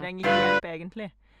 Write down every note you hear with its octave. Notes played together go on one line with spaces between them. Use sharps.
G2 D3 G3 D4 F4 B4